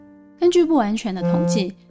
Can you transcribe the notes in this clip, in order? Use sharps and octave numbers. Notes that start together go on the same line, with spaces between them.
F3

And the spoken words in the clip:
根据不完全的统计。